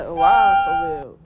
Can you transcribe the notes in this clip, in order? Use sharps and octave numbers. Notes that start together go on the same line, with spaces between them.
G5 F6